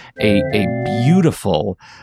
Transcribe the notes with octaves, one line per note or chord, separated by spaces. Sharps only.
F2 D3 F3 C4 C5 E5
B2 A3 C4 D5 F5
B2 G3 B3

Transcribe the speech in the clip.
a a beautiful.